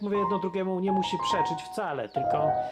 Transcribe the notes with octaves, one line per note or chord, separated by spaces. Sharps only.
C6
A#5
G#5
A#5
C6
A#5
F#5
F5
D#5
F#5
D#5
F#5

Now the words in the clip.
mówię, jedno drugiemu nie musi przeczyć wcale, tylko